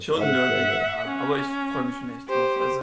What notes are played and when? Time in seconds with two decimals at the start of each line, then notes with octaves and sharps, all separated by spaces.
0.20 E5 F#5
1.08 C#4
2.29 G4 C5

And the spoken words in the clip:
schon Nerd-Ding, ja. Aber ich freue mich schon echt drauf. Also